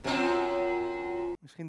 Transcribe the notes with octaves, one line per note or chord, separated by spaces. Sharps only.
F#2 C4 F4 A#5